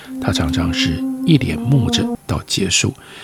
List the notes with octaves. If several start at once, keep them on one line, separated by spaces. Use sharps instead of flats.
C4
A#3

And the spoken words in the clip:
他常常是一脸木着到结束。